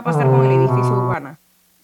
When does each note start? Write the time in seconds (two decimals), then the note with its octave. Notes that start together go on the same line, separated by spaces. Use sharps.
0.07 E3
0.15 D3
0.23 C3
0.68 B2